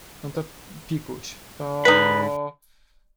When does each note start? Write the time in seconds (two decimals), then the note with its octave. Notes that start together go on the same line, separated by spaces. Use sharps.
1.85 G#2 D#4 B4 B5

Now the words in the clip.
no to pikuś. To